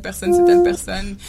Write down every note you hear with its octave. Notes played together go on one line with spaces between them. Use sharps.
F4